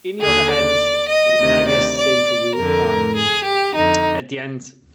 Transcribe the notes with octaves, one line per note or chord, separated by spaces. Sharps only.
D#2 D3 G#4
D5
D#5
D2 C3 D#3
D5
D5
F2 D3 A#4
G#4
G4
F2 D3 D#4